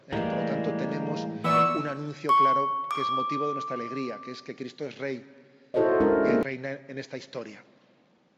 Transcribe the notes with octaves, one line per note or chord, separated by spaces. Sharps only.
A2 E3 G3 G#3 A#3
A#2 E3 B3 D5 C#6 E6
C#6
D6
E4 F#4 A4 C5 C#5 D#5
G#3 C#4 D4 E4 F#4 A#4
A#3 B3